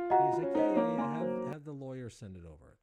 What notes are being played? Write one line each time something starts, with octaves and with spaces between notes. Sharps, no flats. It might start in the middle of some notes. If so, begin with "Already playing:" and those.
Already playing: F4
F#4 D#5 F#5 A#5
F4
C#4
D#4 C5 D#5
A#3 C#5
A#3 G#5 C6
F#3 C5